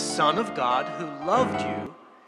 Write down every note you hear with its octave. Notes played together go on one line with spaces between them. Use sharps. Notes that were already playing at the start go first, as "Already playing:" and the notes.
Already playing: D3 F3 A3 D4
F#5
D#5 F5
F5
F#5
D#5 F5
G5
G2 D#3 G#3 C4 E4 E5 F#5
E5 F#5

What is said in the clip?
Son of God who loved you